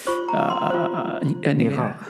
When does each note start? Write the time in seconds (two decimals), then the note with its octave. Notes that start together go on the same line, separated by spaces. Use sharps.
0.07 F4 C5 C#6
0.28 A#5
0.50 C6
0.70 F4 C5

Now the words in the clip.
呃呃呃你呃那个